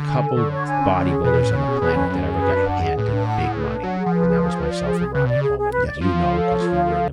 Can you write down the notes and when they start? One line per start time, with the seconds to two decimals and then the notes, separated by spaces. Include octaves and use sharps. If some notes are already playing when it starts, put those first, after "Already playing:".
Already playing: D3
0.08 G#5
0.22 A4
0.36 D3 C#6
0.51 C#5
0.66 G#5
0.81 C#4
0.95 C#4
1.08 G#4
1.23 B2 B4
1.34 B2
1.39 C#4
1.45 A2
1.52 C#3 C#4
1.66 B2 G#4
1.81 B2 B4
1.95 F2 C#4
2.10 F#2 C#4
2.25 G#4
2.39 B4
2.54 D4
2.68 F#5
2.83 G#4
2.97 A2 B4
3.11 D4
3.26 F#5
3.41 G#4
3.55 B4
3.69 D4
3.83 F#3 F#5
3.98 G#4
4.06 F3
4.13 B4
4.27 G#4
4.42 G#4
4.56 B4
4.71 D5
4.85 G#4
4.99 G#4
5.14 C#3 B4
5.25 B2 D5
5.36 C#3
5.42 G#4
5.58 G#4
5.72 B4
5.86 D5
6.00 F3 F4
6.16 F5
6.30 A4
6.45 C#5
6.59 F4
6.74 F5
6.87 A4